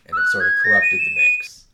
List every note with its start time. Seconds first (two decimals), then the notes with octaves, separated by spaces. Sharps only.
0.13 E6
0.17 F#6
0.40 G#6
0.64 A#6
0.82 D#7
0.99 E7
1.16 D#7